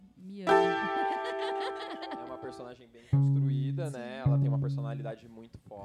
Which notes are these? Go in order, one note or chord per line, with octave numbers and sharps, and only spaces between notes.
E4 G4 A4
C#3
C#3